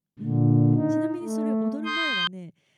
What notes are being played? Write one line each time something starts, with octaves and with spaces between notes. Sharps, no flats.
A#2 D3
D#4
A3
C6 D#6 G6